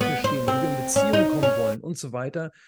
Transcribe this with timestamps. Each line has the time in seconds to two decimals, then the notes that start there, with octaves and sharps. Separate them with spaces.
0.01 B3
0.24 C5
0.48 C4
0.96 C#4
1.13 D#4
1.43 C#4